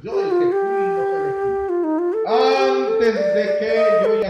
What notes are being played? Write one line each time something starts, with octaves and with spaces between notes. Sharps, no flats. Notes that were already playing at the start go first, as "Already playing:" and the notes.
G4
F4
G4
F4
D#4
F4
A4
A4
G4
A4
D5
D5
D5
D#5
A4